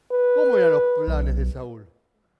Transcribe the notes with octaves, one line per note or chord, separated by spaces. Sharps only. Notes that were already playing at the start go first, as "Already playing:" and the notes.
B4
B1